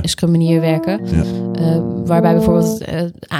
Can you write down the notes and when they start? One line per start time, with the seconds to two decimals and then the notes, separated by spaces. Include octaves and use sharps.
0.45 E4
0.99 A#2 F#3
2.15 A3